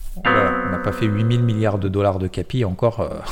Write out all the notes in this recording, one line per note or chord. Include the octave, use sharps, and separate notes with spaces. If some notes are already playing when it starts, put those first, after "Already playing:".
F#3 B3 C4 F5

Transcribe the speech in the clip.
Oh on n'a pas fait 8000 milliards de dollars de capi encore euh,